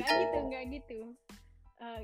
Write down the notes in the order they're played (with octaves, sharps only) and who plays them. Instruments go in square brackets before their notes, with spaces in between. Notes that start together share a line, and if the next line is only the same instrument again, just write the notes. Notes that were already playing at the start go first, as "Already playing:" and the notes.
[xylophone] A#4 E5 G#5 A#5 A6 A#6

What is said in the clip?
nggak gitu nggak gitu. Eh,